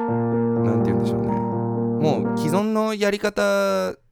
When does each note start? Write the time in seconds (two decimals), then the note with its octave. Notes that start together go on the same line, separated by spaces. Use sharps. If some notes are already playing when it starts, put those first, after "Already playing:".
Already playing: A#3 A5
0.08 A#2
0.32 A#3
0.56 A#2
0.80 G3
1.04 G3
1.29 G3 A#5
1.52 A#2
1.76 A#3
2.01 G3
2.25 A#3